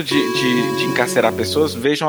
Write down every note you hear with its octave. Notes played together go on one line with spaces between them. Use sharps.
A3 E4 F#4
C#3
C#3
F#3
F#3
F#2
A3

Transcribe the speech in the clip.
de, de, de encarcerar pessoas, vejam